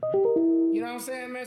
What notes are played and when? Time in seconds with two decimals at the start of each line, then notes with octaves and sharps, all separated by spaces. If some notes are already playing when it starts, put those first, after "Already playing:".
0.03 D#5
0.14 G4
0.25 A#4
0.36 E4